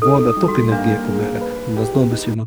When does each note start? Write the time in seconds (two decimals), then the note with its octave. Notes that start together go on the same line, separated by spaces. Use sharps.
0.02 D#4 A4
0.37 G3
0.48 F#4
0.72 A#3 D4
1.07 G#4
1.41 B4
1.77 G4
2.11 D#4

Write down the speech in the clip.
voda toliko energije pobere in nas dobesedno